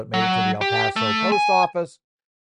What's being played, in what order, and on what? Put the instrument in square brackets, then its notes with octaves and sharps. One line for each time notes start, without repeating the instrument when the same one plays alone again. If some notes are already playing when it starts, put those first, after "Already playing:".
[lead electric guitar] F#3
G4
A3
G#5